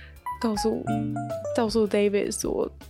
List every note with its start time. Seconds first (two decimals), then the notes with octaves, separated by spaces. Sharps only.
0.26 B5
0.41 B5
0.57 G#5
0.86 B2 A3 D4 F5
1.16 F5
1.30 E5
1.45 D5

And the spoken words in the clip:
告诉 告诉 David 说